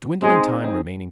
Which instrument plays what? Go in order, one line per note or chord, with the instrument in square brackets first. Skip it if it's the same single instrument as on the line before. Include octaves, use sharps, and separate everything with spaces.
[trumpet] G#3 [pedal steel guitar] C4 D#4 G#4
[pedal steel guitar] C4 D#4 G#4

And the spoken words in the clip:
dwindling time remaining